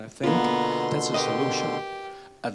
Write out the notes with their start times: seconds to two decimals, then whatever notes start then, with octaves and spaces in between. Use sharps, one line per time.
0.24 B2 D3 A#3 B3 F4 A#5 C6
1.14 G4 A#4 B4 D#5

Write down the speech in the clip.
I think that's a solution, at